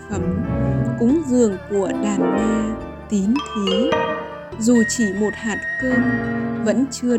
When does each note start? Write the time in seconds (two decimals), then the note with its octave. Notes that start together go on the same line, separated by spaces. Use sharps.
0.10 F#1 F2 E3
0.42 C#2 A2 C3 G3 A#3 C#4
1.86 C4 E4
2.17 C4 D#4 F4 A4 A#4 D5
2.32 G4 D5 D#5
3.36 B5 D6
3.67 A#4 C5
3.92 D#4 D#5 A#5 D6
4.75 A#6
5.90 A#2 C#3 A#3